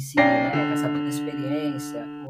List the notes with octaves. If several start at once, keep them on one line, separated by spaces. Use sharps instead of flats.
B1 C#4 D5 G5 A#6 C7
D3